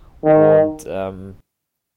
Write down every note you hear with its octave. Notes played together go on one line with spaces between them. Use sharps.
D#3